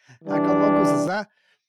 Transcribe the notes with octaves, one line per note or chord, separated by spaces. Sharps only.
E3 G3 D4